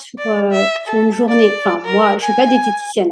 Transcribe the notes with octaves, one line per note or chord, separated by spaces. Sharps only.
D5
E5
A4
D5
A#4
G#5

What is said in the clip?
sur, sur une journée. Enfin, moi, je ne suis pas diététicienne,